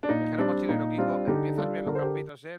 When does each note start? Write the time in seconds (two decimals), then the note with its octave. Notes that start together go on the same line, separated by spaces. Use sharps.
0.03 D4
0.09 A#2 D#4
0.38 G3 C4 D4
0.69 A#2 D#4
0.98 G3 C4 D4 F4
1.27 D3 D#4 G4
1.57 G3 D4 F4 A4
1.86 D3 A#4
1.95 C5
2.02 G4 A#4